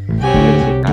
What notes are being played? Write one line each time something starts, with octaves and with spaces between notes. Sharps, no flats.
C4 F#4 G4 C#5 G#5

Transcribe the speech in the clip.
Amerika Serikat.